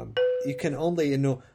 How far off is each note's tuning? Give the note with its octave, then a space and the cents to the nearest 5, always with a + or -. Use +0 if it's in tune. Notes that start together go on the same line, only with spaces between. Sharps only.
B4 +25